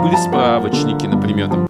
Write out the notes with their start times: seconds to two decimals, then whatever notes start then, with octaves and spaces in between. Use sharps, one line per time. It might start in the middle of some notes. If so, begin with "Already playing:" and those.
Already playing: G2 F3 F5 A#5
0.13 A5
0.32 A#3 F#5
0.73 D3
1.12 G2
1.51 F3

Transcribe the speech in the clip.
были справочники, например, там,